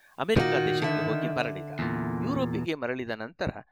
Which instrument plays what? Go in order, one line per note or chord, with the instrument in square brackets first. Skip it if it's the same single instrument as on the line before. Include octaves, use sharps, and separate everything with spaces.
[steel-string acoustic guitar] A#2 F#4 [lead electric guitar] D#3
[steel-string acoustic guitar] D3 E5
[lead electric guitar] E2 A#2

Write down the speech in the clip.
ಅಮೆರಿಕ ದೇಶಕ್ಕೆ ಹೋಗಿ ಮರಳಿದ. ಯುರೋಪಿಗೆ ಮರಳಿದ ನಂತರ